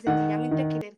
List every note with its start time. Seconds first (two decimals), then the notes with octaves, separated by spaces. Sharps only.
0.07 D#3 F#5
0.51 D#3